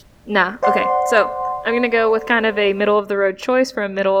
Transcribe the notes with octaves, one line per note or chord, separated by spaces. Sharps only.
C5 D5 F#5 C6